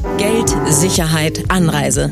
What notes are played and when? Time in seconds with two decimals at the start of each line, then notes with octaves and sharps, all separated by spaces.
0.04 G3 B3 D4
0.33 C#3 E3
0.48 D3 F#3